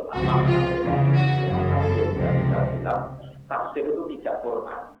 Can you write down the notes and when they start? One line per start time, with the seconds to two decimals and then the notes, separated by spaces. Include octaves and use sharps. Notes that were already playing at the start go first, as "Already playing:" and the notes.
0.14 C#2 C3 F3 F#4
0.48 F4
0.80 E2 C#3 E3
1.14 F#4
1.47 G1 F#2 C#3 E3
1.80 A4
2.13 C#2 C3 F3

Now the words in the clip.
ulama menafsirkan demikian, tapi ya sudah kita bilang tafsir itu tidak formal,